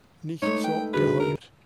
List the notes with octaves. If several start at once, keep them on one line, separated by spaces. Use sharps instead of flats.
G#3 A3 D#4 C#5
B4 G5
E2 D3 G3 D4 F#4 G#4 B4
A#4